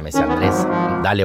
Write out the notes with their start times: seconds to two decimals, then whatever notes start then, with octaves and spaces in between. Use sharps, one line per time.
0.14 D#3 C#4
0.28 B3
0.42 G#1 F3
0.56 F#3
0.69 F3 F4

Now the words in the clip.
me decía, Andrés, dale